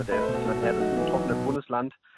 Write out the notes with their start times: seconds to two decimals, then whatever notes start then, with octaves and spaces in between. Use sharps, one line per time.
0.11 A3 B4 D#5
0.22 A4 C5
0.28 B2
0.34 F#4 A4
0.45 A3 F#4 A4
0.62 F#3 F#4 A4
0.79 A3 D#4 F#4
0.97 E3
1.13 F#3
1.31 B2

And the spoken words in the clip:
äh, der, das am härtesten getroffene Bundesland.